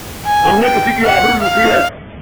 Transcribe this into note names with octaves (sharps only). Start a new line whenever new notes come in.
G#5
G5
F#5
F5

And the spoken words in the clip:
ہم نے کسی کی آبرو لوٹی ہے۔